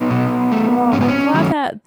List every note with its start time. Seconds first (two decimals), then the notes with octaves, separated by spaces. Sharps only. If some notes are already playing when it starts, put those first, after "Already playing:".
Already playing: B3 D#4
0.10 B2
0.52 A3
0.93 G#2 C#4
1.01 B3
1.09 C#4
1.34 D#3 F#3 A3